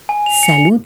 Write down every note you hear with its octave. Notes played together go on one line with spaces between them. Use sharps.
G#5
F7
C#7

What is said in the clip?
salud